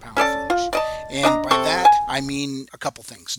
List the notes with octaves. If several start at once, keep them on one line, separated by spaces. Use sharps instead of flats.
C#4 A4 D5 A5
F4
D5 D#5 A5
D4 D#5 A5 A#5
C3 C4 A4 C#6
G#5